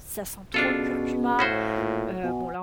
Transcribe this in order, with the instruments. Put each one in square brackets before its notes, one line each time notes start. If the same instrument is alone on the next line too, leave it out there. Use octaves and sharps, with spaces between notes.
[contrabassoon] B2 [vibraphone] C#4 G#4 [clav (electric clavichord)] D4 F4 A4
[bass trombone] A2 [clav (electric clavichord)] C#4 F#4 C5 [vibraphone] F5
[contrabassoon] A#2
[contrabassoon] B2 [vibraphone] F#5 G#5